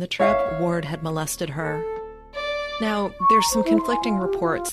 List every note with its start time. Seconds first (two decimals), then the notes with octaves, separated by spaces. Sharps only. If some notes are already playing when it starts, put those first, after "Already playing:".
0.20 C#5 E5 F5
1.60 A4
2.34 D5
3.20 C#6
3.38 A#5
3.51 C5
3.65 E4
3.78 C6
3.91 G#5
4.03 F4
4.23 G4
4.43 F4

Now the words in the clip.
the trip, Ward had molested her. Now, there's some conflicting reports